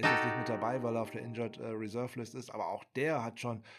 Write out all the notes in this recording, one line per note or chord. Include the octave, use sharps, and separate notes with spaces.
D#4 F#4 G4 A4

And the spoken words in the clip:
ist jetzt nicht mit dabei, weil er auf der Injured äh, Reserve List ist, aber auch der hat schon